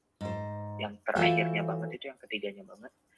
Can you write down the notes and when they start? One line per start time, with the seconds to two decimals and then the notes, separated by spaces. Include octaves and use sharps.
0.21 G#2 C5
1.15 E3 F4 F#4 A4 C5 C#5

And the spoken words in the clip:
yang terakhirnya banget itu yang ketiganya banget